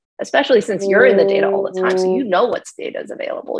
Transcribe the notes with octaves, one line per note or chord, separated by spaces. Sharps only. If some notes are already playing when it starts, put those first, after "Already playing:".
G3
F#3